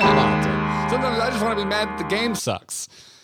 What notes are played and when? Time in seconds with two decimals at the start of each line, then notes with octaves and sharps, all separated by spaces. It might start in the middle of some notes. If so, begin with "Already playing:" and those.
0.01 D#2 G#3 G4 B5 E7